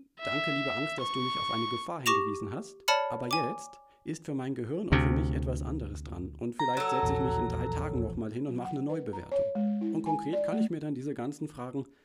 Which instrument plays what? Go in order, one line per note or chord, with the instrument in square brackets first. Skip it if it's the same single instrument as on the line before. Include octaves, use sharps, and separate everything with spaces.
[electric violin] E5
C#6
[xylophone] G4 C#6 D6 A#6 E7 F7
C#5 D5 A5 B5 F6 C#7
G#5 D6
[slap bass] D2 C3
[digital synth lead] A#5
[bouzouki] F#3 A4
[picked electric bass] D#1 A#1 E2
[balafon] F#3
F#5
B4
A#5
C#5
G#3
E4
G#5
D5
A3